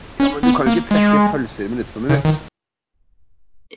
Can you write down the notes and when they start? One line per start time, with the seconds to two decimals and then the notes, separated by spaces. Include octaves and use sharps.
0.20 C#4
0.43 B3
0.66 A#3
0.91 G#3
2.10 C#3
2.25 D#3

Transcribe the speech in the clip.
Ja, Men du kan jo ikke trekke pølser minutt for minutt.